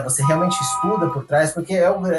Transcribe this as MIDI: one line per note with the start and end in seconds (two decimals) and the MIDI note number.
0.22 1.12 79
0.22 1.12 83
0.22 1.12 87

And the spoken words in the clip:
Você realmente estuda por trás, porque é o,